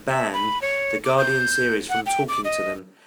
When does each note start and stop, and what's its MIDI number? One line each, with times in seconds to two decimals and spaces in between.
0.09 0.28 76
0.33 0.61 83
0.62 0.97 73
1.05 1.17 86
1.18 1.73 91
1.89 2.00 78
2.06 2.23 79
2.28 2.41 86
2.44 2.72 75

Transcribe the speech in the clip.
banned the Guardian series from talking to them.